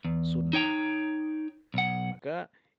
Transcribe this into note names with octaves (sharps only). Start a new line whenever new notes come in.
E2
D#4 C#5 G5 A#5
B1 F#5